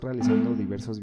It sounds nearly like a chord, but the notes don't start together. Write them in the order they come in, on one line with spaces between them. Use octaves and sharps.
B3 G#3 A4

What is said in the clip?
realizando diversos